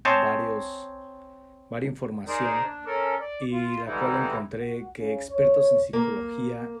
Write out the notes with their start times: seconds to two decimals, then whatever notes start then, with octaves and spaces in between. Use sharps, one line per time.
0.05 C4 C5 C#5 D#5 G#5 A5
2.28 D#4 G#4 A#4 C5 D5
2.64 D4
2.86 C#4 A4 A#4
3.20 D5
3.52 F4
3.86 D3 E3 G3 G#3 D#4 E4
4.60 F#4
4.98 C#3
5.30 C#5
5.93 A#3